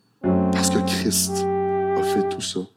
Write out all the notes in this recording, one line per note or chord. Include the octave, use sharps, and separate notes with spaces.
F#2 F#3 A3 C4
G4